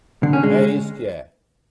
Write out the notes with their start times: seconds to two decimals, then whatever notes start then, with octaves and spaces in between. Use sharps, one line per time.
0.23 D3
0.33 C#4
0.43 G#3